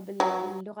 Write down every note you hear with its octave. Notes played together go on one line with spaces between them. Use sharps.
F#3